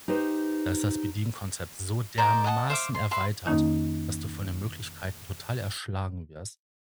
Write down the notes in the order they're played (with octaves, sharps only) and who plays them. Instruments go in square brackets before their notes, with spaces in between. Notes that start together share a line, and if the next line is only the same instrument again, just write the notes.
[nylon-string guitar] D#4 G4 B4 C5
[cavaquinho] A#4 C5 D5 D#5
D#5 F#5 G#5 A5
C5 E5 F5 D6
C6
B4 E5 C6
[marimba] F2 D#3 A#3 C#4 D#4